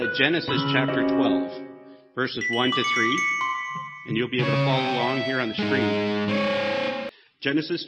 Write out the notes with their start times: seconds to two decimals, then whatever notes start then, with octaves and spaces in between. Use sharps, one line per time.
0.02 B4 F#6
0.48 C#3 B5 E6 F6
0.88 C#4 F#4 G4 C5 D#5
2.41 B6
2.53 F#7
2.72 D6
2.84 C#7
2.96 B6
3.18 C#7
3.41 C6
4.39 C#3 C#5
4.69 E5 G5
5.00 E5
5.59 G#3 D#4
6.29 C4 C#5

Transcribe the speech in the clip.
at Genesis chapter 12, verses 1 to 3, and you'll be able to follow along here on the screen. Genesis